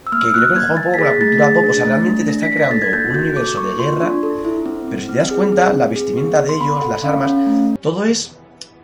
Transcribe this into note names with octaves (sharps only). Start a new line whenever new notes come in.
E6
A#3 F6
A#3 F#6
A#3 G#6
A#3 A6
B6
G#4 A#6
A3 A6
G#4
D4
A3
D4
D4 A#6
B6
D4
A#6
A4 A6
G#6
A#3 G6
F#4 G6
A4 D6
A#3 C#6
F4 C6
D4
A4
E4
C4
C4
C4
G#4
C4
C4
G#4
B3
B3
C6
B3 B5
A4 F#5
C#4 F5
C#4
A3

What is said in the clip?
que yo creo que juega un poco con la cultura pop, o sea, realmente te está creando un universo de guerra, pero si te das cuenta, la vestimenta de ellos, las armas, todo es